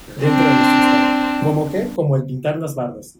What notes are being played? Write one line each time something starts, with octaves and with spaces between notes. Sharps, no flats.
C4 D4